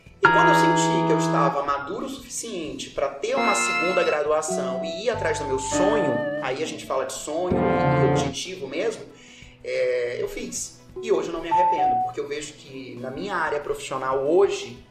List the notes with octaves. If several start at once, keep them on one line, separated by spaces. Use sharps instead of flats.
E3 G#4 A#5 F6
A#3 F4 E6 C7
F#3 F#4 E5
G1 A5
G#2 D3 D5 D#5
E2 G#2 B2 D3 F3 G3
C#3
F#4
A5
F#5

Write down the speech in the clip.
E quando eu senti que eu estava maduro o suficiente para ter uma segunda graduação e ir atrás do meu sonho, aí a gente fala de sonho e, e objetivo mesmo, é, eu fiz. E hoje eu não me arrependo, porque eu vejo que na minha área profissional hoje